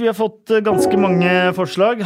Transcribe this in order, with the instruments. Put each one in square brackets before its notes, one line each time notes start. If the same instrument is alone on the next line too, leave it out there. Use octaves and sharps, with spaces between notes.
[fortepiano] F#4
C#4
F#4